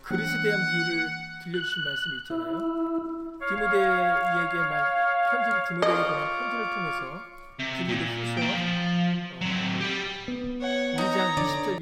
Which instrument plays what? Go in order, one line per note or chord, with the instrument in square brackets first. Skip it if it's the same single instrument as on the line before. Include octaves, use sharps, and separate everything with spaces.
[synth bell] E3 A#3 [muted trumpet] F#5
[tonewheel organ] F#6
E4
[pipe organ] C#5 F5
[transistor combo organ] F4 C#5 D6 [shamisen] D#5
[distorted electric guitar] C3
A#2
A#3 G5
F3
F#3 C4
G4 D5
[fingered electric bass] B3
[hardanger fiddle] C#5 F#5
[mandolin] D#4 G6 [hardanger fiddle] C#5 A#5
[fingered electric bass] D3 [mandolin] D5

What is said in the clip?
그리스에 대한 비유를 들려주신 말씀이 있잖아요. 디모데에게 말, 편지를 디모데에게 보낸 편지를 통해서 디모데 후서 어, 2장 20절